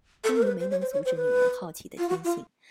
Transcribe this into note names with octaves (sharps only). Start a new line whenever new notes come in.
A4
A#4
C5
B4
C5
C#5
C5
C#5
C5
B4
F4
F#4
F4